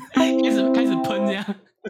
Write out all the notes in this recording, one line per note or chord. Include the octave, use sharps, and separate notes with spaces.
C4 E4